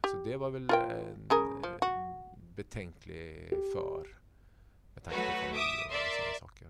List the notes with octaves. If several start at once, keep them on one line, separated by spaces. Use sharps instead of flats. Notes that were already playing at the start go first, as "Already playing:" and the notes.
G4
F4 A#4 G5
C#3 G#4 A#4
F3
F#4
G4
F#3 A3 F#4 B4 C#5
E5 D6 D#6
A#4 D5 E5 C6